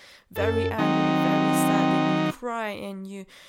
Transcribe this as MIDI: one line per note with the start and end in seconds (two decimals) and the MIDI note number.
0.36 0.70 42
0.36 0.69 69
0.78 2.30 51
0.78 2.30 54
0.78 2.35 60
0.78 2.30 63